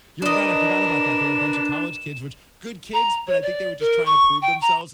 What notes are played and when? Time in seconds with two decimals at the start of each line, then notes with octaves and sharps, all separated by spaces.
0.22 D4 A#4 B4 D5 D#5 E7
2.93 A#5
3.28 C#5
3.42 D5
3.80 A#4
4.06 C#6
4.42 G5
4.62 A#5